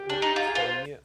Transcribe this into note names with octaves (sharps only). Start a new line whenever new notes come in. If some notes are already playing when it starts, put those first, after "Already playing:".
Already playing: G4
D4
D#4
F4
G#4
F4 B4
C5